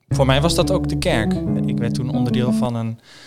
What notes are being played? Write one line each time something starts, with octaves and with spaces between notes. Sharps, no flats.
C#2 C#3
E3
D3
E3
F#3
E3
E2 D3 G#3
B3
A3
A3